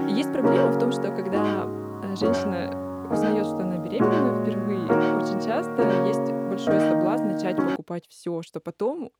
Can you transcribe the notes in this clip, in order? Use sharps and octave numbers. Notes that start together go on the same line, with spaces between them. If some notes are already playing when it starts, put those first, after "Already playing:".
Already playing: D#3 F#3 C#4 A#4
C#3 F#3 A#3 C#4 A#4
G#2 G#3 F#4 D#5
F#2 F#3 C#4 F#4 C#5
D#3 A#3 D#4 G#4
A#2 G#3 F#4 C#5
D#3 A#3 F#4 A#4 C#5
C#3 A#3 F#4 C#5
D#3 A#3 D#4
F#3 C#4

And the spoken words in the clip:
Есть проблема в том, что когда э, женщина узнает, что она беременна впервые, очень часто есть большой соблазн начать покупать все, что потом